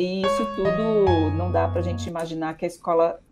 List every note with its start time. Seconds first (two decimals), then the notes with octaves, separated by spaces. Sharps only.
0.23 G#3 C#5
0.65 E3 D#5
1.07 F#2 G#5
1.49 B3
1.91 A#3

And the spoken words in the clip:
E isso tudo não dá para a gente imaginar que a escola